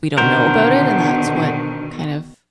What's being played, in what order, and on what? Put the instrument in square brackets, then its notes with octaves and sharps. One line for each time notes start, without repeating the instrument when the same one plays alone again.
[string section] B2 D3 D#3 [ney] D4 [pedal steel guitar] A#4 C5 [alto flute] F#5